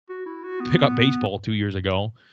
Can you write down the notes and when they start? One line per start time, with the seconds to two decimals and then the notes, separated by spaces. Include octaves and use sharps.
0.09 F#4
0.26 E4
0.44 F#4
0.61 B3